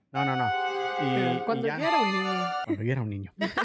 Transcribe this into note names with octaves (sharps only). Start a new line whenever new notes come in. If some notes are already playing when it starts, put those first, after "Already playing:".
F#5
G4 G#4 C5
D5 A5 D#6 C7
F#5 F6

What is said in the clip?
No, no, no. Y, Cuando y ya- yo era un niño. Cuando yo era un niño.